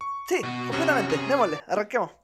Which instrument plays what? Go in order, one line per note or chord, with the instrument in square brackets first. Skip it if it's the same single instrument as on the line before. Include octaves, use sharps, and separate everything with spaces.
[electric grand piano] C#6
[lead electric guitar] B2 F#4
[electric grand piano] F#2 C3 C#4 [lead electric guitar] F#4
[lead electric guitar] G#4
D5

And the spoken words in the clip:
Sí, completamente. Démosle, arranquemos.